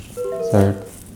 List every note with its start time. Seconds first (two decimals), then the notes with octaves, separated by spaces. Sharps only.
0.17 B4
0.24 G4
0.32 E5
0.40 A#4